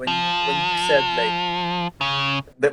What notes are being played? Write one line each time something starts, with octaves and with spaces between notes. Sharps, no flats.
F3
C#3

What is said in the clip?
when you, when you said, like, that